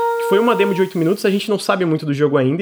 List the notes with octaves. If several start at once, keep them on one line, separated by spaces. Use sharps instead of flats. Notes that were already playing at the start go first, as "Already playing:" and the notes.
Already playing: A#4 A#5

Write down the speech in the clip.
que foi uma demo de 8 minutos, a gente não sabe muito do jogo ainda